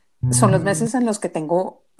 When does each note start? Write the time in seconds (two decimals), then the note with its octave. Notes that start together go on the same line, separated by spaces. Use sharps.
0.23 B2
0.51 D#3